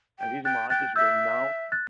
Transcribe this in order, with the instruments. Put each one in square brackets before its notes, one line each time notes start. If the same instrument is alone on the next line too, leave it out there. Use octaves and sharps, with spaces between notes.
[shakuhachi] G5
[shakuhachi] G5 [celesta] F#6 A6
[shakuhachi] G5 [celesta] F#6 A6
[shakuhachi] E5 [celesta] E6 G6
[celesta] F#6 A6